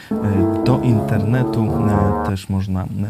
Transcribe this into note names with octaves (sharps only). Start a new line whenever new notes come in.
B2 D#3 A3
E4
C#2
C#2 A2 C#3
A3
F#2 A2
E4
D#2 G#2
D#2